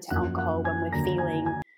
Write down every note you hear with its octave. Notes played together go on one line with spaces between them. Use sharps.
F#2 F3 A#3 F#5 F#6
F#5 F#6
G#5 G#6
D#2 D3 F#3 A#3 A#5 A#6
G#5 G#6
G#5 G#6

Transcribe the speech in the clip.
to alcohol when we're feeling